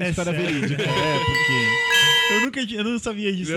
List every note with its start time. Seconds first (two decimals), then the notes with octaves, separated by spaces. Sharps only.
0.87 A#4 B5
1.35 B6
1.90 G#6 E7 G7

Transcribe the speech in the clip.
É história sério? verídica. É, porque. Eu nunca eu não sabia disso.